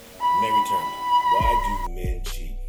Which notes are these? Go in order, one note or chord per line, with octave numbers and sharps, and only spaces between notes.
B5
B5